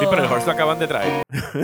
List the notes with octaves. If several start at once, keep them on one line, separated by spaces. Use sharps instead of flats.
A#2 F3 A#3
C#3 F#3 A#3 D#4 A#4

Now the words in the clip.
Sí, pero el horse lo acaban de traer.